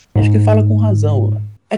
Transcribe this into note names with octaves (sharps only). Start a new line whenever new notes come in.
G#2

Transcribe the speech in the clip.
acho que fala com razão. É